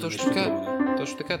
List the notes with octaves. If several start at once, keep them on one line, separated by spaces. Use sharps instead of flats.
C4
D4
E4
C4
D4
C4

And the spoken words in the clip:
точно така. Друго, не? Точно така,